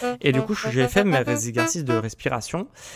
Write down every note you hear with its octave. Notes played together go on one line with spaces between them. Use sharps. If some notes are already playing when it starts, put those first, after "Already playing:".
B3
A3
A3
B3
B3
C4
D4
E4
E4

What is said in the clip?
Et du coup, j'ai fait mes exercices de respiration